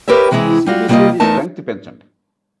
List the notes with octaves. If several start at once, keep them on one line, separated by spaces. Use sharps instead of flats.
G4 A#4 B4 C#5 E5
C3 E3 G#3 E4 G#4
G3 F4 F#4
C3 G3 A#3 D#4 F4 D#5
E2 A3 D#4 A#4 A5